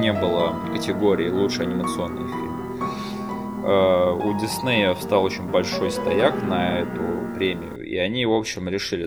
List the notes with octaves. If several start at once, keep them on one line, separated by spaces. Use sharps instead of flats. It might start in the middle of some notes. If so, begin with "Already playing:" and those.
Already playing: G2 D#5
E3 A#3 E5
G2 B5
E3 A#3
B1
B2 A#3
B1
B2 A#3
E2 C#6
B2 G3
E2 B5
B2 G3
C#2 C#6
B2 G3
C#2 B5
B2 G3
G1
G2 G3
G#5
G1 A#5
G2 G3 A#5
G1 A#5
G2 G3 A#3
G1
G2 G3 A#3
C#2 C#5
B4
B2 A#3 B4
G#4
C#2 G4
B2 A#3
B1
A#2 G3 A#3